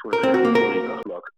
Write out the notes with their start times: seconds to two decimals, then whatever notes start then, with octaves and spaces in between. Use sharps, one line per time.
0.13 A#4
0.23 C4
0.34 F#4
0.45 A#3
0.55 A#4